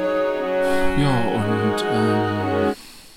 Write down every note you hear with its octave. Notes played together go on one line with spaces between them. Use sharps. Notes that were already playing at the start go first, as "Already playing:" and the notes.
Already playing: F#3 D#4 G#4 C#5
F#3 C#4 F#4
G#3 D#4 F#4 A#4
D#3 G#3 C#4 F#4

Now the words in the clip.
Ja, und ähm,